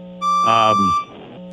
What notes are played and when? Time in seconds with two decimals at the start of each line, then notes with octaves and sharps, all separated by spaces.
0.22 D6